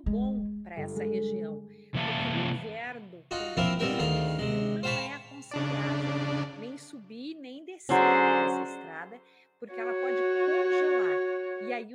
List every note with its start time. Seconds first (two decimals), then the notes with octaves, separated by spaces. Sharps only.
0.06 G#3
0.77 G1
0.96 G#3
1.94 C3 E3 A#3 E5 F5 A5
3.31 D#4 F4 F#4
3.57 F3 A#3 C4 E4 A#4 F5
3.79 B2 G3 C4 A#4 G5
3.99 D2 D#3 F4 G#4 F5
4.39 C3 G#3
4.83 C5 F5 G5 A5 B5 C#6
5.51 C#3 D4 D5
7.89 D3 F#3 C#4 G#4 C5
9.75 F#4 C#5